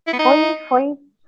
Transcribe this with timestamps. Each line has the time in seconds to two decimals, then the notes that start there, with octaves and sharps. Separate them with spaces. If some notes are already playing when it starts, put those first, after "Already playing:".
0.07 E4
0.13 B3
0.19 D#4